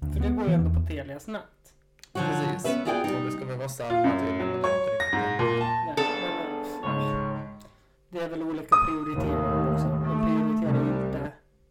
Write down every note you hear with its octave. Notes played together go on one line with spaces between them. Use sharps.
D2
B3
E3
E2
D3 F3 F#3 D#4 F#4
B3 C#4 B4 E5
F4 F#4 G#4 D5 E5 G5
G3 D#4
F4
F#2
F#3
C#5
A#6
G#2
A#2
A5
B3 D4 G#4 A4
C#2 G#2 C#5
D#6
D#2 A2
A3
C2 G3